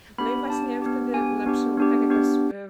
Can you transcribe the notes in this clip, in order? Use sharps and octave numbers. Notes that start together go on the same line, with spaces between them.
B3 D4 G4 B5
B3 D4 G4 A5
A5
B3 D4 G4
B3 D4 G4 G#5
B3 D4 G4
B3 D4 G4
B3 D4 G4